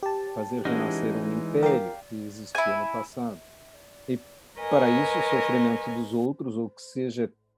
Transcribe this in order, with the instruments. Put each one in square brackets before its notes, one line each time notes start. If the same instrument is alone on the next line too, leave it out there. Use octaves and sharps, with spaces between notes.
[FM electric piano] G4 A5
[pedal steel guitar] E3 G#3 D#4 [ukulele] C#4 F#4 D#5
[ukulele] G4 F5 [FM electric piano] A#4
[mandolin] E4 G#5
[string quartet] A#4 B4 C#5 D#5 G#5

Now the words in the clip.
fazer renascer um império que existia no passado. E para isso, o sofrimento dos outros, ou que seja